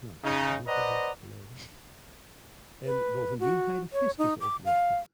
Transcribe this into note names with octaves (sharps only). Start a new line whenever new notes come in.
C#3 D#4
B4 C5 D5 D#5 F#5 A#5
B4
F#4
C#5
D#4
D6
F5